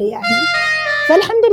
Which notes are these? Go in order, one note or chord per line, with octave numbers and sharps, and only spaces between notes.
F5
D#5
D5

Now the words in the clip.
يعني. فالحمد